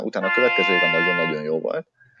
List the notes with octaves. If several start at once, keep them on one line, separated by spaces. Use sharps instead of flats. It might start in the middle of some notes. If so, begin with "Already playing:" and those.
F4 F5 A5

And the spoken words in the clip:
Utána a következő évben nagyon-nagyon jó volt,